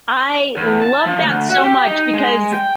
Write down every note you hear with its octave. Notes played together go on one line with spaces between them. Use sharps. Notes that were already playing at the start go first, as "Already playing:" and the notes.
E2
A5
F3
D2
F#4
G4
D#4
G#3
G5